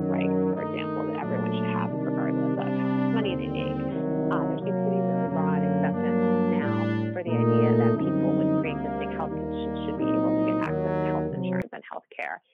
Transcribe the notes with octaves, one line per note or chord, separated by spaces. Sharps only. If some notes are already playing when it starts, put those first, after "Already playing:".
Already playing: F#2 D#3 F#3
G2 D#3 A3 D#4
A#2 F#3 A3 D4
C3 D#3 G3 D4
C3 G3 D4
D#2 D3 G3 C4
C2 C3 D#3 F#3
C3 F#3 A#3
F#2 D3 F#3 A#3
G2 F#3 A#3 D4
A2 G3 D4
A#2 A3 D#4
F#2 D3 G3 C4 D#4
D2 C3 G3 A#3
D#2 D#3 G3 A#3
C2 A#2 F#3 C4 D#4
D#2 D#3 F#3
C3 F#3